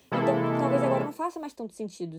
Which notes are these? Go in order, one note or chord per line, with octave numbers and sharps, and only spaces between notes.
C3 E3 G#3 A#3 E4 A4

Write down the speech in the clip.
Então, talvez agora não faça mais tanto sentido.